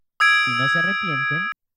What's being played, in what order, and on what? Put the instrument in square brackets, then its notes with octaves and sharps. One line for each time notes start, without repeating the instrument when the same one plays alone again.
[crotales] D#6 E6 G#6 D7